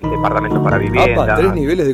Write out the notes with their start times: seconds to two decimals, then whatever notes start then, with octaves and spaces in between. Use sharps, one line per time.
0.03 A#1 D#3 D#4 B5
0.50 D3 F3 A3 D#4 F#4 A4
0.70 G#1 G#2 F3 A#3 A#5